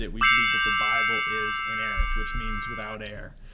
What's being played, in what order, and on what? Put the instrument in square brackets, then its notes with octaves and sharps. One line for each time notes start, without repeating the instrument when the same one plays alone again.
[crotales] D6 E6 G6 C7 C#7 F7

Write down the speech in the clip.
it, we believe that the Bible is inerrant, which means without error.